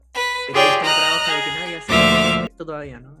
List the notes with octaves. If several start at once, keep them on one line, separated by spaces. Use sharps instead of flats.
B4
F4 G4 G#4 C#5 D5 G5
D#5 A#5 F6 F#6
G#4
D2 A#2 F3 E5 D6 F6